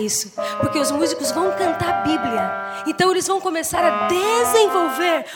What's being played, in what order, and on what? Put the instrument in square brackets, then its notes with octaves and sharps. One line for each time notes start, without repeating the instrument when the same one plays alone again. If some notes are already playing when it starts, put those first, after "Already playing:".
[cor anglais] G#3 [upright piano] D5 E5
[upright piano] C#5 D#5
C#5 D#5
D5
B4 C#5
[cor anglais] G3 [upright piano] C#5 D#5
[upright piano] F5
D5 E5
F5
E5 F#5
F5 G5
F#5
F5
E5 F#5
F#5
[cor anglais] G#3 [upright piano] D#5 F5
[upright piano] E5 F#5
[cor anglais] B3
[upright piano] F#5
F5 G5
[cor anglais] C4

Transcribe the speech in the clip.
isso, porque os músicos vão cantar a Bíblia. Então eles vão começar a desenvolver